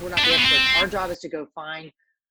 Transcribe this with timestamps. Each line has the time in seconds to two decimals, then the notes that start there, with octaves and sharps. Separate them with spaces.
0.18 D4
0.24 B3
0.31 C4
0.38 B2
0.44 C4